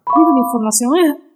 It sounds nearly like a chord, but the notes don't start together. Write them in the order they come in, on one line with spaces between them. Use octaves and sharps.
B5 C#6 F5 D6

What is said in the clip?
Mira, mi formación es